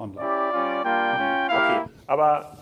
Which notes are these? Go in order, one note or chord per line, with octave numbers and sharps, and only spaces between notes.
C#4 E4 G4 D5
G3 C#4 F4
G3 A#3 D4 F4 G5
C#4 F4
A#3 E4 G4 F5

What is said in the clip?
online. Mhm. Okay, aber